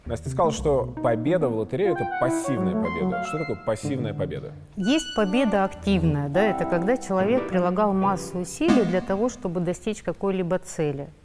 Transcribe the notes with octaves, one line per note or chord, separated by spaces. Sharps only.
D#2
C3
A3
B1
B2
D#4
E3
B3
F4
G5
F#5
E4
C#5
F#3
A3
C6
F#3
F5
E6
C7
G#2 D3
F#6
D4
E2
C2 E4 F#5 G5 E6
G#2 B2 F3 A3 A#3 C#4
D#4 E4 G4 A#4 B4 D5
F#3 F#4 F5
C#3 F3 G4 B4
G#3 A#3 B3